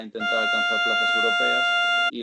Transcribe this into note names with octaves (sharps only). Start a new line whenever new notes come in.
F5